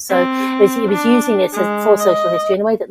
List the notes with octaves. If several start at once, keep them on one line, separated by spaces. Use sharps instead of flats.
C4
D4
G#3
D#5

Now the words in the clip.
So it was it was using this as, for social history in a way that